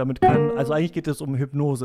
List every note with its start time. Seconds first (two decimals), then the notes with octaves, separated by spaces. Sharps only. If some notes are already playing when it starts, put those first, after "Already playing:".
0.22 F#4
0.28 C3
0.34 A#3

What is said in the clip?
Damit können, also eigentlich geht es um Hypnose.